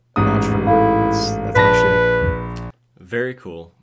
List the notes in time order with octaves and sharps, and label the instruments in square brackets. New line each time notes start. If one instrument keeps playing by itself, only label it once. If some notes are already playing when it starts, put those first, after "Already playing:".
[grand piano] A1 G#2 D#6
[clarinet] E4 [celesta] A4 F5
[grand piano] A#1 A5 A#6 [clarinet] B4 [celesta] B5 B6